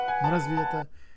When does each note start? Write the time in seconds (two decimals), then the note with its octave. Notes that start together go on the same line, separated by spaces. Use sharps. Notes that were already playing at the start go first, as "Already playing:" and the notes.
Already playing: B4 F#5
0.08 G#5
0.24 A5
0.57 A5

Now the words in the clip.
Но разве это